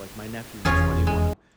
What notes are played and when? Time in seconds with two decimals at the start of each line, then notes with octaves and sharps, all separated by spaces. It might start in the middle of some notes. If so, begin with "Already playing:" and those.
0.65 F1 E2 C#4 F4 G#4
1.07 G#3